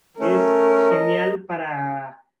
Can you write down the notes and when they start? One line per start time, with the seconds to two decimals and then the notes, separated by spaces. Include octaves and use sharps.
0.20 A3 C#4 A#4
0.90 D#5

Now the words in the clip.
Es genial para